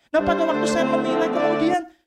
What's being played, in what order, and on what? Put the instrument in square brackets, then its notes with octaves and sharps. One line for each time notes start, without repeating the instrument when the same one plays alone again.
[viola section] G3 D4 C5
D3 A3 D4
D3 A3 C4
D3 F3 A3 C4
D3 A3 D4 D5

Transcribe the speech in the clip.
Nah pada waktu saya menilai kemudian,